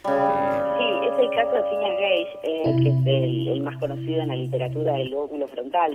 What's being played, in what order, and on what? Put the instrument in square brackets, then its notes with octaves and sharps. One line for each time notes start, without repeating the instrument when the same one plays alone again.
[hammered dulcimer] C#3 G3
[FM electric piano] C3 E4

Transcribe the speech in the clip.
eh, sí, es el caso de Phineas Gage, eh, que es el, más conocido en la literatura del lóbulo frontal.